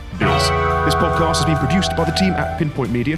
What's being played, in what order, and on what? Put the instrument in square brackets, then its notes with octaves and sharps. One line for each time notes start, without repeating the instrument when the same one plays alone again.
[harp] E2 [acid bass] C#3 [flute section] B4 C#6 D#6 [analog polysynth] E5 F#5 G5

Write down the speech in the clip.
biz. This podcast has been produced by the team at Pinpoint Media.